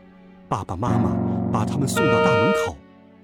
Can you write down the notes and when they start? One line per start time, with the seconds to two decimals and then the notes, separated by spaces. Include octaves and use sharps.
0.87 F#2 A#2
1.96 A#4 D#5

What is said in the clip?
爸爸妈妈把他们送到大门口。